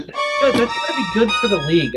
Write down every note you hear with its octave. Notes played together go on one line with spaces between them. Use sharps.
D5 C#6 D6
A#5 D6 E6 A#6
A#5 D#6 F#6
G#6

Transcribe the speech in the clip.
that's good. That's got to be good for the league.